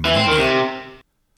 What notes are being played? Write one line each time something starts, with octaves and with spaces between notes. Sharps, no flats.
E3
C4
D#3
C3